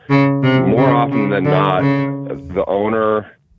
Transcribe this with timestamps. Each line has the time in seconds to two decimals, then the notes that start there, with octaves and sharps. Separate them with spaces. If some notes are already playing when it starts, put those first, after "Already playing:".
0.10 C#3
0.43 C3
0.77 C#3
1.12 C#3
1.45 D3
1.80 C#3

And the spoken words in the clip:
more often than not, the owner